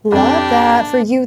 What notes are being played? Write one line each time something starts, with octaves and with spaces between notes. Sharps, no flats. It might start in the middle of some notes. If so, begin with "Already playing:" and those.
F2 D4 G4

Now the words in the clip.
Love that for you.